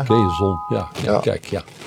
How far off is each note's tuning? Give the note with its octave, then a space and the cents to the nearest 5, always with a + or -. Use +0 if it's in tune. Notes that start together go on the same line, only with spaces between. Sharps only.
G#5 +0 B5 +30 D#6 +0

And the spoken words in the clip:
Oké, zon. Ja, ja, kijk, ja.